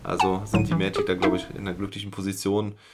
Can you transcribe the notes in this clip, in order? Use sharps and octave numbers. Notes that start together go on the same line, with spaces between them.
F#5 G#5 A5
C2 A2 D3 F#3 D#7
E3
G4 G#4
D#4 E4 E5 F5